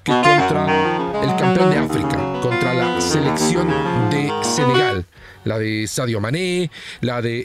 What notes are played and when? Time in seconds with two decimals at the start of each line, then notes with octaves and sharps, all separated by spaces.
0.08 B2
0.23 F4
0.38 F#2
0.52 F#2
0.68 D#3
0.83 F3
0.98 C#3
1.12 G#3
1.28 F#3
1.42 F#3
1.58 F#3
1.73 D#2
1.88 D#2
2.03 C#3
2.18 F#3
2.33 B3
2.48 F4
2.63 F3
2.79 B3
2.94 F2
3.09 D#3
3.24 D#2
3.38 D#2
3.53 D#2
3.68 C#3
3.84 F3
3.99 G#2
4.14 G#2
4.29 D#3
4.44 A#2
4.58 B3
4.74 F#4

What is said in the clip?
que contra el campeón de África contra la selección de Senegal, la de Sadio Mané, la de